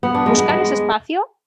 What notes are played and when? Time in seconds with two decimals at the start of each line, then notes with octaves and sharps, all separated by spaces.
0.03 B3
0.15 D4
0.26 G#3
0.38 B3
0.49 G#3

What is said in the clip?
buscar ese espacio,